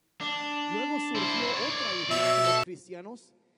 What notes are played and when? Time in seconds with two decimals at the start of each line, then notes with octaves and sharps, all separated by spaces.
0.21 D4
1.15 E4 C5
1.53 C#5 D5
2.11 B2 E5
2.45 A4